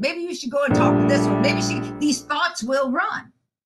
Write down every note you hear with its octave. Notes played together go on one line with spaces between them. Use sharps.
A#1 G3 A3